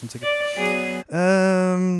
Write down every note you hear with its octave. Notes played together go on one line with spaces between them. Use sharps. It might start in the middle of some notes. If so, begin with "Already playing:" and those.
D5
F#3 B3 G#4